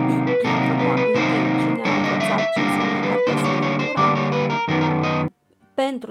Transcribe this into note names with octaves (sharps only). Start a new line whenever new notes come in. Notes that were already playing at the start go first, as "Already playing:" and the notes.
Already playing: C3 D#3 F#3 A#3 D#4
B4
C3 D#3 F#3 A#3 D#4 A4
A#4
B4
B4
C3 D#3 F#3 A#3 D#4 C5
D3 G3 A#3 D4 C#5
D#5
E5
E5
D3 G3 A#3 D4 A#4
A#4
B4
D3 G3 A#3 D4 C5
C5
C#5
C#5
C5
D3 G3 A#3 D4 D5
C#5
B4
A#4
F#2 D#3 F#3 B3 A#4
A#4
A4
D#5